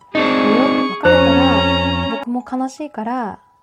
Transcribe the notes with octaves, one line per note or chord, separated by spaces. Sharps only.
C4 D4 D#4 G#4 D#5 C#6
F2 C#4 C5 A#5